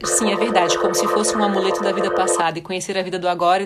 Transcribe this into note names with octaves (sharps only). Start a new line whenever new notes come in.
F4 A4 B4 C5 D5 D#5